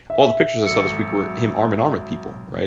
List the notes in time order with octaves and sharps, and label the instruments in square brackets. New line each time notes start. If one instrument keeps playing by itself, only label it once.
[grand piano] E5
[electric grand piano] G#1 F#3 [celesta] A4 E6 C#7